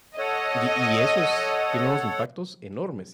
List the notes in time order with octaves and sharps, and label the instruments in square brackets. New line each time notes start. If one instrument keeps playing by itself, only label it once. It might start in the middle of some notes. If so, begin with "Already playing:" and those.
[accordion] A4 C#5 F#5 [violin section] D#5